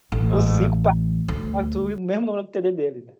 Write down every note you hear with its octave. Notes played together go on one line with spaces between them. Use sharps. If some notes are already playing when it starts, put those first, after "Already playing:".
A1
D2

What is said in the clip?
Os ah, cinco para o mesmo número do TD dele.